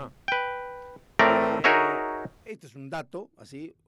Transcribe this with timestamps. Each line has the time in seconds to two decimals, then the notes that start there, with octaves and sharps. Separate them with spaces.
0.28 B4 G5
1.19 A2 A3 C4 A#4 D5 A#5
1.64 D#4 F#4 G#4 A#4 C#5 E5